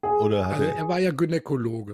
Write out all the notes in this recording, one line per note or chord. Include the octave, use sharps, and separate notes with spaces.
G#4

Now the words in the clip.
oder also er war ja Gynäkologe.